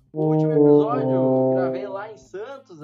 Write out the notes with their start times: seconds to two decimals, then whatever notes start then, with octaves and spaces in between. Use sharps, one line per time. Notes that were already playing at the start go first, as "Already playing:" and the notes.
0.16 D#3
0.54 D3
0.91 C3